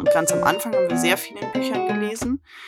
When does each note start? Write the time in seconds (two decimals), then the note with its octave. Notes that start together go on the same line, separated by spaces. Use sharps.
0.06 D5
0.29 F3
0.50 A#5
0.73 C5
0.90 E2
1.13 A#4
1.42 A4
1.55 C4
1.74 F#4
1.89 G#3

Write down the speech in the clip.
Und ganz am Anfang haben wir sehr viel in Büchern gelesen.